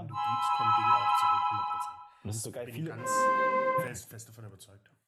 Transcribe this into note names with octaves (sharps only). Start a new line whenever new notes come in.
G#5 B5 C6 E6
C5